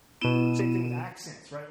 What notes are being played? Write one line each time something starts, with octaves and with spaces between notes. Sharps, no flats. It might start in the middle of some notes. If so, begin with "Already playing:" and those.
B2 B3 E4 D#7 E7